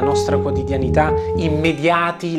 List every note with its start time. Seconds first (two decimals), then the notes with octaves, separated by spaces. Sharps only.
0.01 F#2 G#4
0.29 F#2
0.55 D#2
0.81 D#2
1.08 F2 A4
1.35 F2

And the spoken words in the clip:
nostra quotidianità immediati,